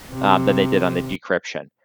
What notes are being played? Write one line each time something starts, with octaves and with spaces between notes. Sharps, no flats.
C3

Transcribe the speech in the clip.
um, than they did on the decryption.